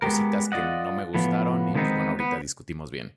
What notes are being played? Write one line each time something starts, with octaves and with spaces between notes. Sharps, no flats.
G#3 B3 G4 A#4
F4 D5 D#5 F#5
A2 F3 B3
D3 D#3 G#3 B3 C4 D#4
B3